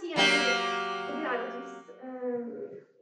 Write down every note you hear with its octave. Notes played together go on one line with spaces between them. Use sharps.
F#3 A#3 G4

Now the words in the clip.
si en ting til. Og det er at hvis eh,